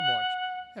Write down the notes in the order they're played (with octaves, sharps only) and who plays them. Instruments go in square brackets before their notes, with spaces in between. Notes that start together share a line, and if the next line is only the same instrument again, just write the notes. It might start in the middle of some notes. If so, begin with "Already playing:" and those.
Already playing: [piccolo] F#5